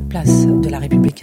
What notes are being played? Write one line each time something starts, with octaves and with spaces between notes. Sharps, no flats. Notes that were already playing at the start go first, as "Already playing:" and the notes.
Already playing: C#2
B2 F#3 B3 E4
C#2
B2 F#3 B3 E4